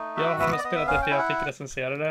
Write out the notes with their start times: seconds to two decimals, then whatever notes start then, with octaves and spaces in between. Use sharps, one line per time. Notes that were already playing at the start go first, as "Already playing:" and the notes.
Already playing: A3 D#4
0.16 F#4 E5
0.40 B3 E5
0.52 D#5
0.58 D5
0.64 B3 D#5
0.76 E5
0.87 C#4 F5
1.02 G5
1.11 E4
1.19 F#5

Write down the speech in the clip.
Jag har spelat det för jag fick recensera det.